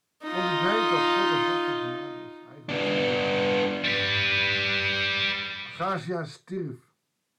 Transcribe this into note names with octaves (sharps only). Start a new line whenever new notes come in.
D#4 F4
B3 D4
G3 B4